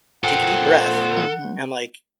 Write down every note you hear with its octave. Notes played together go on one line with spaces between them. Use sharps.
A#2 C4 A4 F#5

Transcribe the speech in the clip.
take a deep breath." hmm And I'm like,